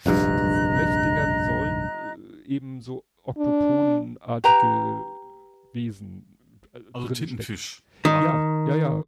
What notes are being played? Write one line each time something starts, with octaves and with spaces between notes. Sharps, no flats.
F1 A#1 G2 D#5 A#5 F#6
D4
G4 B4 A#5
D#3